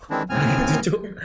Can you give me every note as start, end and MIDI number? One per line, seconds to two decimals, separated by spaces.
0.10 0.23 51
0.10 0.23 52
0.10 0.23 56
0.10 0.23 60
0.10 0.23 62
0.10 0.23 64
0.30 0.80 39
0.30 0.80 45
0.30 0.80 49
0.30 0.80 60
0.30 0.80 80
0.30 0.80 89